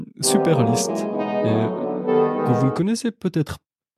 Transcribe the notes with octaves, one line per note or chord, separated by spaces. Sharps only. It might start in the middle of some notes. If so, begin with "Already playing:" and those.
C3 D#3 G3 B3
A2 F#3 A#3 G#4
C#3 E3 G#3
B2 G#3 B3 D#4
A2 F#3 A3
D3 F#3 B3
D#3 G3 B3 A4
D#3 G#3 B3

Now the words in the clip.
Superlist et euh, que vous ne connaissez peut-être